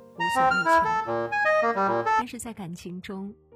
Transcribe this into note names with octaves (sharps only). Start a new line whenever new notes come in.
A#5
C4
F6
E4
A4
A#2
G#5
D#5
A#3
G3
A#2
A4